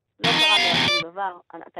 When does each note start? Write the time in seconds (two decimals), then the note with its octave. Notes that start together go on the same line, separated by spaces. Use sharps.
0.24 F2 D#3
0.38 D#4
0.57 B3 F5
0.74 E2 C3
0.88 D5